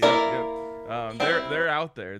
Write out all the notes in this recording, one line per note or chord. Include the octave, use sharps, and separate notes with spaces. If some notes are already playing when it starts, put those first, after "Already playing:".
A#3 E4 A#4 D5
G3 C4 E4